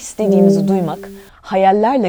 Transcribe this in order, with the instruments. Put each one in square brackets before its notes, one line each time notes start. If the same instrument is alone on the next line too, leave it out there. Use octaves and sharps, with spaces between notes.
[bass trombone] G3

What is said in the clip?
istediğimizi duymak, hayallerle